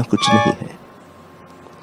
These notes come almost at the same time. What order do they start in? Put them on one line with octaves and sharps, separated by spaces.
D6 C#6 G#5 D5